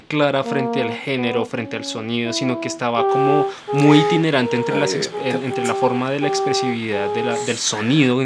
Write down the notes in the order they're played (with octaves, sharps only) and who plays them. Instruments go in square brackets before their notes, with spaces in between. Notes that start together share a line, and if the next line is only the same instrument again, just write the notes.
[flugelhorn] A#3
B3
C#4
E4
G4
G#4
A#4
G#4
G4
G4
G#4